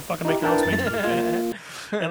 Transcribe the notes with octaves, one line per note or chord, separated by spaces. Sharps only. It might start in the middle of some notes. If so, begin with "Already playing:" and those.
D#4 E4 G4
D4 E4 A#4 B4 G5 A5
F#2 A6
F6
A#3 F4